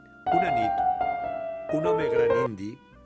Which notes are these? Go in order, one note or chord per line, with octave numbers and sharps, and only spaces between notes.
F#5
F5
F5
G5
F#5
F5
E5
D#5
A4
A#4
A#4
C5